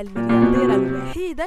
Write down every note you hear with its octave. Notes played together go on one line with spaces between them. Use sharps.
A#2
A#2
B2
B2
C3